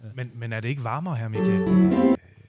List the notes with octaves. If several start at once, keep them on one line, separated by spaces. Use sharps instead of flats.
F#3 G4 A4
D2 F#3 E4
A3 B3 C4 E4 G4 F5